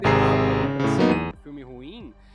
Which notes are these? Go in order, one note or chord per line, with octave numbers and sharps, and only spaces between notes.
G#1 C3 G#4 A#5 C7
C#3
A2 C#3
F#3 A#3 B3 D#4
E2 D#7